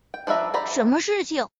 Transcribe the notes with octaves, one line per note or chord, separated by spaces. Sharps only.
G5
F3 D4 B4 E5 A#5
C5 D5 A#5 B5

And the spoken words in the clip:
什么事情？